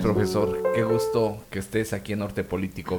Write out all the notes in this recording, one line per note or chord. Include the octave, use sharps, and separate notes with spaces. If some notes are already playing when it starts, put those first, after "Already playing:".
Already playing: F#2
F#3
A4
C5
A4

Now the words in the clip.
profesor. Qué gusto que estés aquí en Norte Político.